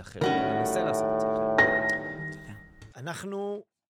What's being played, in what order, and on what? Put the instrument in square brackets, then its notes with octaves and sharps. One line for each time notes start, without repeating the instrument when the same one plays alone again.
[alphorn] A2 [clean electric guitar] D#3 G3 [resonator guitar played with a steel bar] C#4 F#4 A#4
[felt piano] A#6